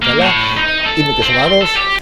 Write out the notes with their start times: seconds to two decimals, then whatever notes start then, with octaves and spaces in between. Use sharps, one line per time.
0.03 A#3
0.21 A2
0.57 D#4
0.85 A4
1.22 C4
1.46 C6
1.61 A4
1.77 G4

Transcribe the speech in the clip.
καλά. Είμαι και σοβαρός,